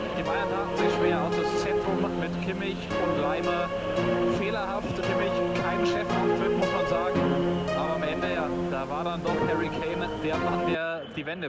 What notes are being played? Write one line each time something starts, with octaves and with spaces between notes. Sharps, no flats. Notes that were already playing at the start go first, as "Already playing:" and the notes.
Already playing: G#2 F3 C#5
A#4
G#2 F3 G#4
G#4
F2 F3
G#2 F3 C#5
C#5
A#2 F3 C#5
A#2 F3 C#5
F4
A#2 F3 G#4
C#5
F2 C#3 F3
D#5
F2 F3
G#2 D#3 A#4
F2 F3 F4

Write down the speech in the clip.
die Bayern taten sich schwer. Auch das Zentrum mit Kimmich und Leimer fehlerhaft. Kimmich kein Chefauftritt, muss man sagen. Aber am Ende, ja, da war dann doch Harry Kane der Mann, der die Wende